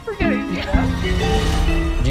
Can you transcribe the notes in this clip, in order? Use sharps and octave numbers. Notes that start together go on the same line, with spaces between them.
G#3 C#4 E4
G#1 F3 C4
F#4 B6 F#7
A4 G5
E3 F#7
E4